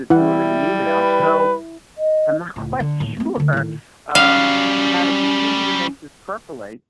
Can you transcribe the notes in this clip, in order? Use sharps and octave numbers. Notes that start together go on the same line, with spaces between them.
E3 G3 E4 F#5
B4
D#5
C#2 A2
D3
D#2 A2
A3 C4
D2 D3
A2 D#3
F#3 G3 C#4 F5